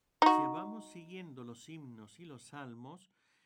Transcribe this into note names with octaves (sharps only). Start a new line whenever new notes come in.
D#4 F#4